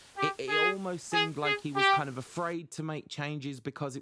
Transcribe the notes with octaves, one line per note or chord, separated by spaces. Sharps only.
G4
G#4
G#4
G#4
G4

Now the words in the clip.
It, it almost seemed like he was kind of afraid to make changes because it